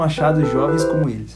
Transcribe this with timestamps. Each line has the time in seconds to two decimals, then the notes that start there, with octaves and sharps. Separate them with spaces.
0.18 C4 B4
0.43 A4
0.55 E4 G4
0.68 B4
0.80 C5